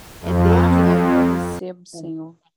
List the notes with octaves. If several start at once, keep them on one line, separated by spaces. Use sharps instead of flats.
F2